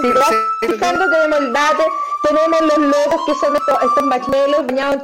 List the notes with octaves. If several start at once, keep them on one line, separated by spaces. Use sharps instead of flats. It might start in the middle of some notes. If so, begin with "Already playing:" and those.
Already playing: E6
E6
F6
F6
F6
E6
D6
D#6
C#6
D6
D6
D6
A#5
B5
C6
C#6
D6
E6
C#6
D6
C#6